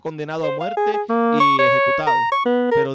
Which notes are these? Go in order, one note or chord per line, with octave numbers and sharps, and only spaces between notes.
C5
F5
G#4
G#4
A#3
C#6
C#5
A#5
C#6
B3
A#4